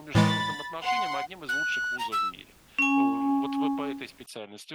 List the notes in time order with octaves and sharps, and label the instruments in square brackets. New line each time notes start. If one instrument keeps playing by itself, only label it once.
[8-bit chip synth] A2 E3 G#3 [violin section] B5 A6
[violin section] F#5 C6
[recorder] F#6
A#5
E6
[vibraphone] C#4 G#5